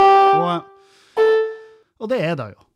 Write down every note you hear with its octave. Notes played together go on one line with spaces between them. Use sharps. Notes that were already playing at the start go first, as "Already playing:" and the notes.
Already playing: G4
A4